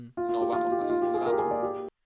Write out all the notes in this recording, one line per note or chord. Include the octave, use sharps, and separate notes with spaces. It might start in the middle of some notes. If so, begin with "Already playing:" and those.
F4
F4
G4
F4
G4
D#4
F4
G4
G#4
A#4
G4
G#4
D5
G4